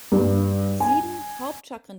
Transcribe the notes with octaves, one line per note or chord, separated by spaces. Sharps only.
G2
G#5